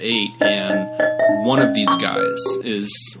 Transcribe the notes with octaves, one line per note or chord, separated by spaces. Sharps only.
E4
D#4 D#5
D#4 D#5
D#4 D#5
E5
D#4
C#4 D#5
C#4 C#6
B4
G4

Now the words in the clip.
eight. And one of these guys is